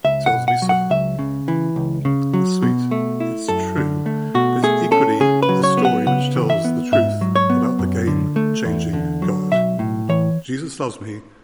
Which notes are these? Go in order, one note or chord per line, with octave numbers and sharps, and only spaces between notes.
C#2 E5
F#5
B2
F#5
F#3
F#5
C#2 E5
C#3
E3
C#2
C#3
F#3
B2
A3
E4
F#2 A4
D3
A3
B2 F#4
A3 G#4
C#4 A4
C#3 G#4
B4
F#3
C#5
B3
F#5
C#3 F#5
E3
E5
B3
G#2 E5
F#3
C#5
B3
F#2
D3
A3
E2
D3
F#3
B1 E5
A2
E3 C#5